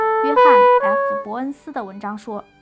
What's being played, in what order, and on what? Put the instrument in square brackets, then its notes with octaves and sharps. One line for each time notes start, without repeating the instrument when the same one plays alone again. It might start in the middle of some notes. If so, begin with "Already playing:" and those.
Already playing: [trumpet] A4
B4
C#5